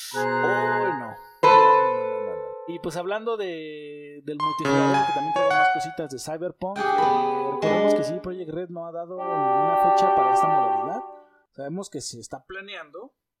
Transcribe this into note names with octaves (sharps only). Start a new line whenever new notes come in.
B2 G#4 C5 A#5 F#6
A4 B4 C5
C6
C#3
G#5
C#5
F#5
G4 G#4 F#5 G5
B3 B5
G#3 D4
G3 D4 F#4 G4